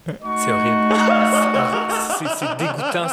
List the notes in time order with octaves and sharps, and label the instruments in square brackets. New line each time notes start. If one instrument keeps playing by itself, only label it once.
[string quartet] A3 D#4 [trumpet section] F#4 C#6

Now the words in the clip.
C'est horrible. C'est dégoûtant.